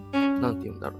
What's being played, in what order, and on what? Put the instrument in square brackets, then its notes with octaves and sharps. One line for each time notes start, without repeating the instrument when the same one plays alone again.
[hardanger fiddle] C#4